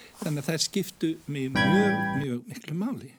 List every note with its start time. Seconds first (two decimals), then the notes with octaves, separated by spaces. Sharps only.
1.54 A1 G2 G5 B5 G#6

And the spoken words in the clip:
þannig að það skiptu mig mjög, mjög miklu máli.